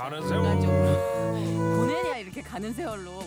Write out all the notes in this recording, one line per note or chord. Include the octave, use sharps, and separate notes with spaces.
F#2 D3 F#3 B4
C#5
A2 E3
B4